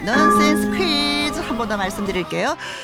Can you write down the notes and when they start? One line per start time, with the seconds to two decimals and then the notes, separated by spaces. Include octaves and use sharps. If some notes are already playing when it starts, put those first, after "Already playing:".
0.13 G#3 C4 D6 G#6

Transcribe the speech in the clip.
넌센스 퀴즈 한 번 더 말씀드릴게요.